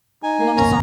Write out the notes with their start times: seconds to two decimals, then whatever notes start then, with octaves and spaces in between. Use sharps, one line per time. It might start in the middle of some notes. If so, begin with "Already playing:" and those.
0.23 D#4 G#5
0.40 A#3
0.57 C#4 A#5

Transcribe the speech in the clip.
No to są